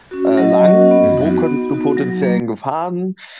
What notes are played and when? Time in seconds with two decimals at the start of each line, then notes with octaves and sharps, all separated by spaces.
0.11 C#4 F#4
0.37 F#3 D#5 F#5
0.64 C#4 F#4
0.91 B3
1.17 D#4 F#4
1.44 B3
1.70 D#4 F#4
1.97 F#3
2.22 A#3